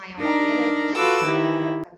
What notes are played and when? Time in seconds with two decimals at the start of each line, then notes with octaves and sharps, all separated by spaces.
0.19 D4 D#4 A#4 D5
0.95 F4 F#4 A4 B4 D6 E6
1.25 D#3 E4 G4